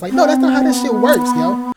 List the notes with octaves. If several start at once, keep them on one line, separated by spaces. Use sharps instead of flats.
C4
C4
B3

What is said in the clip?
Like, no, that's not how this shit works, yo.